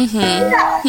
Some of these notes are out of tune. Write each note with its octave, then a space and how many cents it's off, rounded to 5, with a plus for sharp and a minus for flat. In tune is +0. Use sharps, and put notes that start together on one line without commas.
E4 -40 F#5 +0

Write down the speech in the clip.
Mm-hmm.